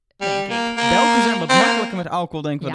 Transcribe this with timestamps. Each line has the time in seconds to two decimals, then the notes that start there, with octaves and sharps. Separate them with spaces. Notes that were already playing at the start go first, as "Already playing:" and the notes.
0.21 G3
0.50 A#3
0.77 A#3
1.49 C4
1.62 A#3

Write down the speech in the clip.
denk ik. Belgen zijn wat makkelijker met alcohol, denk ik, wat Ja.